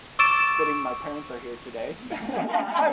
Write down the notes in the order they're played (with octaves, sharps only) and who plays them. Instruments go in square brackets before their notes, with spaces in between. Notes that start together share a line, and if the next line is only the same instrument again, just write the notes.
[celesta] C#6 D6 E6 A6 D7 E7